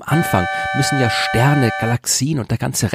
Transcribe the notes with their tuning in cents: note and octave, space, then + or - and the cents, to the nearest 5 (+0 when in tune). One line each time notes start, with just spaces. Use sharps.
D5 +0 G5 -35